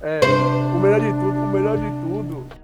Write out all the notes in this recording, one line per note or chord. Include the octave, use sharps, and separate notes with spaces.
C3 D4 C5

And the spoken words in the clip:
É, o melhor de tudo, o melhor de tudo